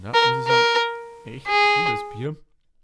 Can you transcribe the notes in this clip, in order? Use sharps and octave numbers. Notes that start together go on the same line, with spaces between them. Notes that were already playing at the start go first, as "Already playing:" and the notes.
A#4
A#4
G#4